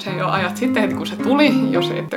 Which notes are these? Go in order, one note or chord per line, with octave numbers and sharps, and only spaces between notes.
D#3
G#2
C4
G#2
G#3 C#4
D#3 C4
D#3 F4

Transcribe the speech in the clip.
sen jo ajat sitten, heti kun se tuli. Jos ette